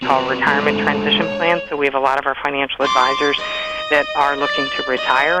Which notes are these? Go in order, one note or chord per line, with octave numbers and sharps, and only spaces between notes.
C4 F#4 G4 B4
G#3 A3 D4 A4
C#5
C6 D6
D#5
D5
D#5